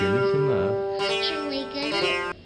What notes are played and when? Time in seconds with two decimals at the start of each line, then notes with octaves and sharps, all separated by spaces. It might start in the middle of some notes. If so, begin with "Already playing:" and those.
Already playing: G3
0.99 G3
1.09 A3
1.82 A3
1.92 G3
2.01 F3